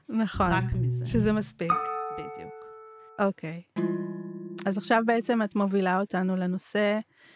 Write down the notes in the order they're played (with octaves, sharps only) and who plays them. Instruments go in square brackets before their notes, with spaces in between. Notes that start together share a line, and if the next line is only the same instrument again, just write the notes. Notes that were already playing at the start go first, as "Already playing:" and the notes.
[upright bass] C2 F#2
B2 E3
B2
B2 F3
D3 A3
[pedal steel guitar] A4 F#5 D#6
[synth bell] E3 G3 G#3 E4 F4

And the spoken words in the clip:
נכון. רק מזה. שזה מספיק. בדיוק. אוקיי. אז עכשיו בעצם את מובילה אותנו לנושא